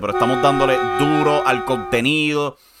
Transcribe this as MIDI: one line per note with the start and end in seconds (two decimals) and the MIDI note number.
0.11 1.95 66
0.11 1.95 75
0.11 1.95 79
0.11 1.95 87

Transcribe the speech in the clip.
Pero estamos dándole duro al contenido.